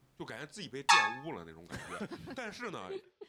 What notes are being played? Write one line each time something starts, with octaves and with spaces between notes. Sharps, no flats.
G#5 A5 C#6 D#6